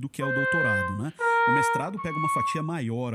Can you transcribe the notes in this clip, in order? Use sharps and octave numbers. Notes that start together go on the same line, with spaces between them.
C5
A#4
C#6